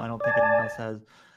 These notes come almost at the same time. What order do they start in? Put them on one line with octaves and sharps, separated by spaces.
D5 G#5 A5